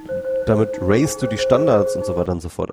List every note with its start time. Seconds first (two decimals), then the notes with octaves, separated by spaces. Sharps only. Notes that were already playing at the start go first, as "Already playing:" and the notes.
Already playing: D#4
0.09 C5
0.25 C5
0.42 C5
0.58 C5
0.74 D#4
0.90 G#4
1.05 G5
1.21 C5
1.38 C5
1.54 G#4
1.70 C5
1.86 G#4
2.02 D#4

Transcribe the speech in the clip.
Damit raised du die Standards und so weiter und so fort.